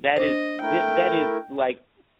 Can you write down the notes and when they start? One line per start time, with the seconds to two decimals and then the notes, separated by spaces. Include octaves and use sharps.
0.17 D4 C5 D#5
0.61 A3 E4 A#4 G5